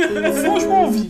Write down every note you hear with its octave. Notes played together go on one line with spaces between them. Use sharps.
G#3
C#4
E4
G#3
G#3